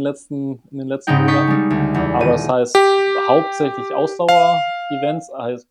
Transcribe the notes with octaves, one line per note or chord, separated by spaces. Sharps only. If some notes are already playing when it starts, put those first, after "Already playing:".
G#2 C#3 B3 C4 D#4 G5
C#6 D#6 G6 A6 B6 C#7
G3 G#3
D2
E2
D#1 D#7
G4
F5